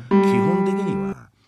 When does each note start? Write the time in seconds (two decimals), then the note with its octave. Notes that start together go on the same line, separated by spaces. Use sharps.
0.11 G3